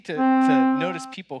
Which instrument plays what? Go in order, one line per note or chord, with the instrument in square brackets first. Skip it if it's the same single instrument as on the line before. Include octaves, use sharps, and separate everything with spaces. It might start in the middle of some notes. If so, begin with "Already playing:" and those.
[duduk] C4